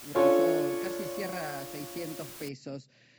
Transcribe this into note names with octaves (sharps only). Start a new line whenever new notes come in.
C#4 D4 F4 A4 C#5